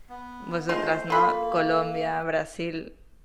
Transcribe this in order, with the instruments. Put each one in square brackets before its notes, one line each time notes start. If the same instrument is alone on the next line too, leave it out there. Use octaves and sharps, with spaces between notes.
[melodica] B3
[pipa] G#3 F4 [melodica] A3 C5 C6
[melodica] A#3 [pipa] F4 B5 [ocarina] A4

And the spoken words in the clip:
vosotras, ¿no? Colombia, Brasil,